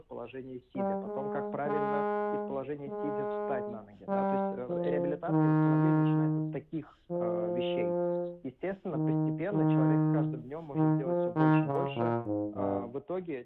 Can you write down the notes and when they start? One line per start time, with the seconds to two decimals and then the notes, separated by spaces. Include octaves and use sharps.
0.76 G3
1.05 G#3
1.66 G#3
2.88 G#3
4.08 G3
4.69 F3
5.29 D#3
7.11 F3
8.93 D#3
9.53 D#3
10.75 D#3
11.05 F3
11.36 D#3
11.66 C#3
11.96 A#2
12.25 G#2
12.56 G2